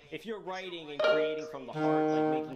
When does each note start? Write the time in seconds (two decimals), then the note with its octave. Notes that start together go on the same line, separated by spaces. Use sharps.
0.99 A#4 D#5
1.75 D#3